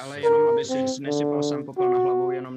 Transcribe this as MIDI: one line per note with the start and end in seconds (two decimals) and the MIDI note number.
0.24 0.62 70
0.69 0.92 60
1.07 1.62 50
1.78 2.45 66